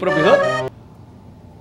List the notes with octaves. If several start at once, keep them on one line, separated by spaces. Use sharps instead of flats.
F#3 D5
C3 C#5
C3 D#5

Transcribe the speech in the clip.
propiedad